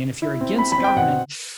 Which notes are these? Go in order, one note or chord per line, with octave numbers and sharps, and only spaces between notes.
E4
C4
C4 B5
B5
C4
G5
B2 F#5